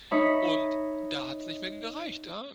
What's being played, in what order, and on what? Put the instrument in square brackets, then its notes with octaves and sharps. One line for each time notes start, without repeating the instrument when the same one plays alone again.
[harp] D#4 C#5 E5 B5